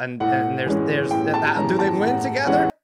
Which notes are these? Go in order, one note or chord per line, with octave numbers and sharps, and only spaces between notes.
A2 F#5
E3 G#3 C#4
A2 G5
A5
E3 G#3 C#4 A#5
A5
A2 F#5
E3 G#3 C#4 F#5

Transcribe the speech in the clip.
And and there's there's that. Do they win together?